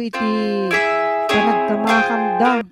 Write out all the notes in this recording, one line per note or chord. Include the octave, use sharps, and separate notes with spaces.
C4 F4 C5
E4 G#4 E5
C4 E4 G#4 C#5
F4 G#4 C5 G5
A#3 F4 A#4